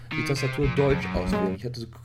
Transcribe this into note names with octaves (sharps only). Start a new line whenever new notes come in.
D#3
C3
A#2 F3
F#2
F2 F#3
F#2
F#3
F#3
G#3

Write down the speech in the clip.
die Tastatur Deutsch auswählen. Ich hatte so